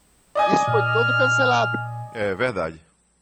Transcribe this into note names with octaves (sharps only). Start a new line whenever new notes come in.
D5 D#5 G#5
A#2 F6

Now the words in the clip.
Isso foi todo cancelado. É verdade.